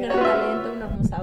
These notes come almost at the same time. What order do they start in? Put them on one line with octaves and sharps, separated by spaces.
C#5 F#4 B4 F4 E5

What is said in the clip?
gracias. talento, una hermosa